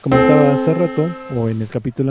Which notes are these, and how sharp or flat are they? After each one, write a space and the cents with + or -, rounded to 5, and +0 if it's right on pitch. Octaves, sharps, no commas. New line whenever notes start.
C4 +0 A4 -40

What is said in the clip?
comentaba hace rato o en el capítulo